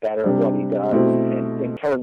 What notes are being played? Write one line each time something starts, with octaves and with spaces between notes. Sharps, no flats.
C3 G3 D4
B2 A3 C4 E4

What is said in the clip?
better at what he does and, and in turn